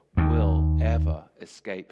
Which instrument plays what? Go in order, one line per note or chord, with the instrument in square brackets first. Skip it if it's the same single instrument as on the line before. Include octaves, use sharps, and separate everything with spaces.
[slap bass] D#2